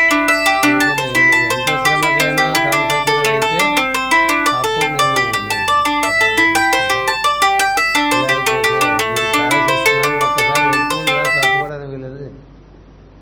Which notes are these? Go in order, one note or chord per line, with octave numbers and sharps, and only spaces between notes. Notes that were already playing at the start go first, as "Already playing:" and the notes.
Already playing: E4
D4
E5
G4
D4
A5
C5
E4
A5
C5
C4
G4
E4
C4
G4
E4
D4
D5
A4
A3
A4
D4
C4
C5
E4
D4
D5
A4
C4
D5
G4
G4
A5
D5
D4
E5
A4
E4
G5
C5
G4
A5
D5
G4
G5
E5
D4
C5
G4
A3
G4
D4
A3
A4
D4
E4
C5
A4
D4
D5
A4
D4
A5
C5
C4
E5
G4